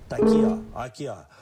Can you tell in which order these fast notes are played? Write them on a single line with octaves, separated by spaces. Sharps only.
G#4 A3 A#4